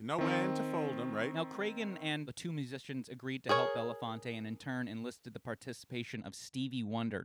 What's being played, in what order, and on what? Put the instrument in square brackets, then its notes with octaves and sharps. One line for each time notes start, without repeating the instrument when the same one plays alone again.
[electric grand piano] D#3 C4
[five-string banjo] G#4 A#4 C#5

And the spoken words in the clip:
You know when to fold them, right? Now, Kragen and the two musicians agreed to help Belafonte and in turn enlisted the participation of Stevie Wonder.